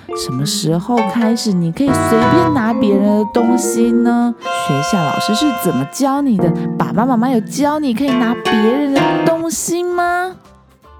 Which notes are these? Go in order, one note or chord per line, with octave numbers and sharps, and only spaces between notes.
F4 A4 D6
G3 G#3
A4 C#5 G5
B3
G2 D#3 A#3 E4 F#4
F#2 B2 G3 B3 B4
G#3 A#3 C4 C#4 C5
A#5
G#3 E4 F4 D5 F#5 A#5
A3 F4 A#4
C5 F5
D#3 F3 A#3
F3 A3
A3 F#4 G#4 F#5
D#3 E3 C4 D#4 F4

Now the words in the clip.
什么时候开始你可以随便拿别人的东西呢？学校老师是怎么教你的？爸爸妈妈有教你可以拿别人的东西吗？